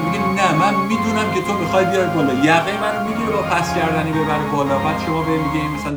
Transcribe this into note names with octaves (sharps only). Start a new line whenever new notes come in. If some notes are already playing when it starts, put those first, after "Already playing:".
Already playing: F2 C#3 F3 G#3 C4 C#5 C#6
C#3 G#3 C#4
G2 F3 C4 C5 C6
G#2 F3 C4 C5 C6
F4 F5
G#2 G3 C4
A#2 G3 C#4 G4 G5
F4 F5
F2 D#3 G3 C4 C#4 C#5
C#4 C#5
D#4 D#5
F4 F5
F2 C#3 F3 G#4 G#5
A#2 G#3 C#4 A#4 A#5
G2 F3 G#3 C4 A#4 A#5
C5 C6
C#3 F3 A#3 C#4
G#3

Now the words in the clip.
میگه نه من می‌دونم که تو می‌خوای بیار بالا. یقه منو می‌گیره با پس کردنی ببره بالا. بعد شما به میگه مثلا